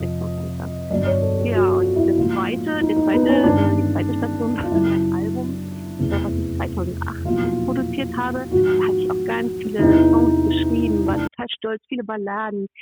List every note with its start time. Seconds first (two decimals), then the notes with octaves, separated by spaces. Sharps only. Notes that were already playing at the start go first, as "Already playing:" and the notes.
Already playing: F2 C3 F3 D#5
0.90 G1 G2 D3 F#3 D5
1.07 C#5
1.22 A4
1.37 G4
1.49 G4
1.54 F#4
1.75 F4
1.96 E4
2.17 A#1 G#2 F3 A3 F4
2.81 D#4
2.96 D#4
3.13 B3
3.24 D4
3.29 C#4
3.43 G1 G2 D#3 G#3 D4
4.63 F4
4.71 F#2 C#3 F#3 E4
5.98 F1 E2 C3
7.24 B1 A#2 F3 F4
8.51 G#1 G#2 F3 F#4
9.79 E2 C3 E3 D#4
11.06 C3 E3 G#3 D4